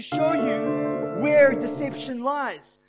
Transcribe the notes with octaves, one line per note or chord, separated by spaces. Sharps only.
D3 F5
E5
A3 D4
D5
D3 C5
D5
C5
A3 D4
A4
D5
D3 C5
C5
A3 D4 A#4
E5
D3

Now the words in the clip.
show you where deception lies.